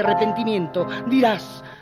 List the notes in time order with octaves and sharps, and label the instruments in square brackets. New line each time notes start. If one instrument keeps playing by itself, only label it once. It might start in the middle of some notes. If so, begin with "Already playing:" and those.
[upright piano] F2 C3 G#3 C4 [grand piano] F5 A5
[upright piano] C3 G#3 C4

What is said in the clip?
arrepentimiento. Dirás,